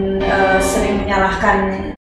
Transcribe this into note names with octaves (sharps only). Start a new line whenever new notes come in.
F#2 C3 D5 G5